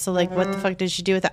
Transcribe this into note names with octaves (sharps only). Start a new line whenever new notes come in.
F#3
F#3
G3